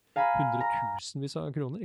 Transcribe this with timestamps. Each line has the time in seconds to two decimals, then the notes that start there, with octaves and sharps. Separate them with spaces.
0.16 F5 G#5 A#5 B5
0.61 A#5